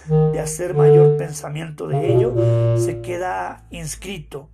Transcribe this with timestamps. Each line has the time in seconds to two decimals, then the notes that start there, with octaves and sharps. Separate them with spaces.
0.07 D#3
0.69 D3
1.92 C#3
2.08 A#2
2.14 B2
2.34 A#2